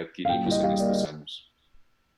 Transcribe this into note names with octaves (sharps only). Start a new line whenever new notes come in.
F5
A#2 G5
C2
D#5
G3 F5
A#3 D5